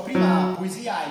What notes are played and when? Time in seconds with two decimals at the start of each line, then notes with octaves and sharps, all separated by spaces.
0.15 F#3